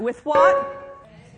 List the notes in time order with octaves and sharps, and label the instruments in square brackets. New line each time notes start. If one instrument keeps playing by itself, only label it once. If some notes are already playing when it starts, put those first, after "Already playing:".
[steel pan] C#5